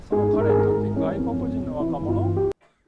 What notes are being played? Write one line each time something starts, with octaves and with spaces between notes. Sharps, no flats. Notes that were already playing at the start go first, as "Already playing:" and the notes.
G#2 G#4
G#2
A#4
G#4
G#1 A#4
A#4
G#3
E3 C#4
F2
F2
C3
E3 E4
G1
F4
E3
G4